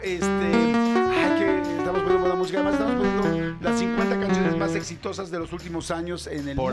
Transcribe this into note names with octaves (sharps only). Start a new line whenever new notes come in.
G3
A#3
A#3
F#4
E4
D4
E4
D4
F#4
G4
F#4
F#4
D4
C#4
B3
G3
E3
A#3
G3
F#3
E3
E3